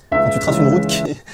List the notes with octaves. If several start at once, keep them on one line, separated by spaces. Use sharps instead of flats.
C#2 E5
C#3 E3 G#3